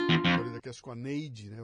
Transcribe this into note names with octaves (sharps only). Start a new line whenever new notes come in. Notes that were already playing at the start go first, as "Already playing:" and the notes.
Already playing: D4 F4
E2
F2